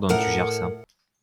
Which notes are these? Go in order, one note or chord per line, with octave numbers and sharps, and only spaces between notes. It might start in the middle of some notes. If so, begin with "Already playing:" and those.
A2 A#4 F#5